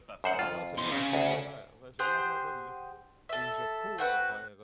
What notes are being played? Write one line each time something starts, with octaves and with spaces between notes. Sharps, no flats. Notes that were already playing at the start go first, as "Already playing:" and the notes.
F#2 C5 F#5
F2 F4
E2 C6
C#3
D2
G4 G#4 C5 F#5
A4 E5
C4 F#4 B4